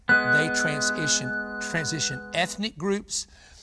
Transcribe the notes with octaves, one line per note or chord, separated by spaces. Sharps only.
G#3 B3 F#6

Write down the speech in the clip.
they transition, transition ethnic groups.